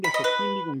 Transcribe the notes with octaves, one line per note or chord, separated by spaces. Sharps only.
B5
D#5
B4